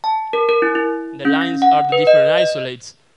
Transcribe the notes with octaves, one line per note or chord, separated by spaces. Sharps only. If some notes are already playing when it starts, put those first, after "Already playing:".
A5
A#4
A#4
E4
E4
C#4
A#6
F#5
B4
D#5
D#5